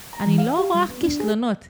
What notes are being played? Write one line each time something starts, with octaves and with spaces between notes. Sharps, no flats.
A#5
E3
F5
G4
G3
B3
D4
G#4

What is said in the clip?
אני לא רואה כישלונות.